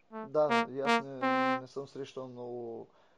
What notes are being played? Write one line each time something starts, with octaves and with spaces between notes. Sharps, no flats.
A3
A#3
A#3
C4